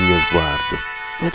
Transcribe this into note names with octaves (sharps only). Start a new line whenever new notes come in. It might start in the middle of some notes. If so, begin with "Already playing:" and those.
Already playing: B3 F#4 A4
B4
A4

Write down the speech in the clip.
mio sguardo, ed